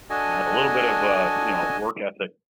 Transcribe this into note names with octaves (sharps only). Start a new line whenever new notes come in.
D4 F#4 A4 D#5 G#5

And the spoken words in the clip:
I had a little bit of uh, you know, work ethic